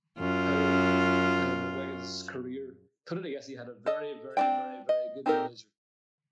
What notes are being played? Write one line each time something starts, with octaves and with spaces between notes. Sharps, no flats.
F#2 F4
A4 D#5
C4 D4 F#4 D5 G5
D#5
C4 D#4 G4 A4 A#4